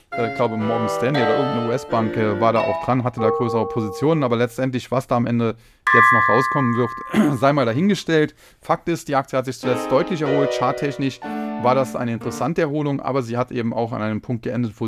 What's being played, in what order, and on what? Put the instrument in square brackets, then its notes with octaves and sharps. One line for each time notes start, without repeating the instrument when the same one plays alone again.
[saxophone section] C#3 F5
E3 G3
[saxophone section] D4 A4 D#5 [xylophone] D5 F5 F#5
[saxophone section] F3 A#3 D4
[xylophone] E5 G#5 B5
[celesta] A#4 G5 C#6
[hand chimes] C6 D6 G#6 A6 B6
[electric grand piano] C4 D#4 G#4 A4 D#5
F#4 A#4 B4 D5 D#5
A3 D4 F#5 A5
D3 A#3